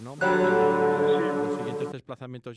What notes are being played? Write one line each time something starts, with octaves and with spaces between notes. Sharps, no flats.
D3 F#3 G3 A4 C#5 F#6